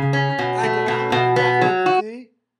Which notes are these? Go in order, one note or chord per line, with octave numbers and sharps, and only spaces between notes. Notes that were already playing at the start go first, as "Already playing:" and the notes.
Already playing: C#3
C#4
B2
A3
B2
B2
B3
F#3
F#4